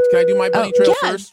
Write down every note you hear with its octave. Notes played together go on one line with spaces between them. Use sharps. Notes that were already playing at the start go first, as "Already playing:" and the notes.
Already playing: B4
B4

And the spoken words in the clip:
Can I do my bunny oh, trail yeah, first?